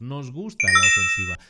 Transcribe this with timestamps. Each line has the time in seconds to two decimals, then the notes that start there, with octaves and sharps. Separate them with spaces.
0.60 D7
0.68 A#6
0.75 E6
0.83 E7